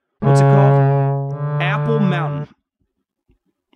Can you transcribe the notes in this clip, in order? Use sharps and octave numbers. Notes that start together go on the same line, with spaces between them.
C#3
D3